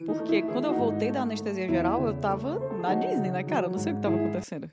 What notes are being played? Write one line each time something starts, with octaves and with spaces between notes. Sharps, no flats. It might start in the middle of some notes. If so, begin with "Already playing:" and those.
Already playing: E3
D#4
A3
E4
E3 E4 G#4
D#4 F#4
G#2
D#4
A3
A3
E2 E4
C#3
A3
A3 C5
A4
G#4
F#3 D#4 F#4
C#3
F#3
G#2
G#2 E4 G#4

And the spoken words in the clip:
Porque quando eu voltei da anestesia geral, eu tava na Disney, né, cara? Eu não sei o que tava acontecendo.